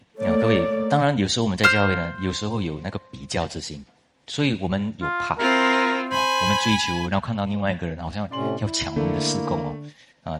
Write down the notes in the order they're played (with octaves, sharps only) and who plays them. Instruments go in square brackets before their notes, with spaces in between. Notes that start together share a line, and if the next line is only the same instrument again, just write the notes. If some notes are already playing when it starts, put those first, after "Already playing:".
[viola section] A3 A#3 D5 [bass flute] C#5
[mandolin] C5 F6
[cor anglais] F4
[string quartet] C4 E4 F4 [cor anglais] A#4
[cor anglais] C5 [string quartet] G#5 B5
[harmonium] A2 C3 C#4 [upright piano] D5 C6 F#7
[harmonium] E4
[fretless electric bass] D3 [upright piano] A3 [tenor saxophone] A#3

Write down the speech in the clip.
啊，各位，当然有时候我们在教会呢，有时候有那个比较之心，所以我们有怕啊，我们追求，然后看到另外一个人好像要抢我们的事工哦。啊！